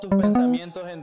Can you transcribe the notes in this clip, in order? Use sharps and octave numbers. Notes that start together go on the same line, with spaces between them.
G3
G#3
B3